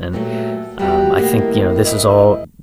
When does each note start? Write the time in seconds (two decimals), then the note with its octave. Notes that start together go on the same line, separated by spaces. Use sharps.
0.12 G2 A#2 F#3 G3 A3
0.79 E2 G3 F#4 G4 A#5
1.18 A2 D#3 A#3
1.84 G#2 E4 D#5